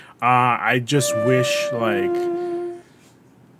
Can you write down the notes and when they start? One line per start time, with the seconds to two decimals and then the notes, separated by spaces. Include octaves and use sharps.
0.99 D5
1.79 F4